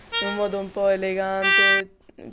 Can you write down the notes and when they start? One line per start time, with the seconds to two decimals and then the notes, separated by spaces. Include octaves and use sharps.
0.13 A#4
1.43 G4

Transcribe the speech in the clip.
in un modo un po' elegante,